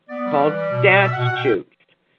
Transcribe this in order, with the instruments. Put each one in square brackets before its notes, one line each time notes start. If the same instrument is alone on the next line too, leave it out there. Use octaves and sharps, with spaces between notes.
[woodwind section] B3 D5
G3
E3
G3
B2
B2
B2 E5
F#5
B2
F#5
B2 G5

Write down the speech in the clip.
called statutes.